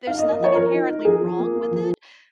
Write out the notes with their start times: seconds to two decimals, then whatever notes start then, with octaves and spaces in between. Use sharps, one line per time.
0.07 D#4 F5
0.18 D#5
0.23 A#3
0.31 D#5
0.39 F3 C#5
0.55 F3 A#4
0.73 D#4
0.89 D#4
1.05 F3 G#4
1.22 F3
1.39 A#3
1.55 A#3
1.71 F3